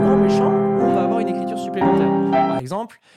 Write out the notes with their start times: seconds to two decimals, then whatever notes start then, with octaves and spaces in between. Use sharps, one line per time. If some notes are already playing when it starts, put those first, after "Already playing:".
Already playing: C3 E3 G#3 E4 G5
0.76 G3 C4 F4
1.81 E3 G3 C#4 G5 A#5
2.33 E5 G5